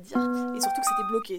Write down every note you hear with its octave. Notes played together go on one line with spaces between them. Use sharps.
B3
G5
D#6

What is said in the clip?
dire, et surtout que c'était bloqué,